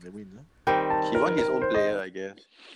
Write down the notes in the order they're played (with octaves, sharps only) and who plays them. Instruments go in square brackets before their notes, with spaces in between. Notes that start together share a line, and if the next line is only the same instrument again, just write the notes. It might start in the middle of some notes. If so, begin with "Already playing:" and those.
[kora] D#3 G3 C4 [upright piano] G5
[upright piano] A5
A#4
A#4
C5
D#5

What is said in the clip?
That means, huh? He want his own player, I guess.